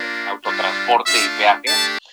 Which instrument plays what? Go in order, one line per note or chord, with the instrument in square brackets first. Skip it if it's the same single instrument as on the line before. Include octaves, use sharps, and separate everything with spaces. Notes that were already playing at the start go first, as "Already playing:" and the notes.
Already playing: [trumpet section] A#3 D4 F4
G3 D4 F4
A3 D4 F4 E5
A3 D4 G4 A5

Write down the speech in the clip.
Autotransporte y Peaje,